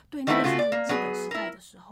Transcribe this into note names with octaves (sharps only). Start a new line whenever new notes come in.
D#3 G3 A3 B3 C4 E4
C#3 A3 F4 F#4
D5
A#3
F#3 B3 G#4
E4 A#4